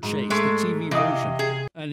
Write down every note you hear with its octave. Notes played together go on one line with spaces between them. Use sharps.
G#2
G#3 A3
C3 E3 D#5 F5 D#6
G#4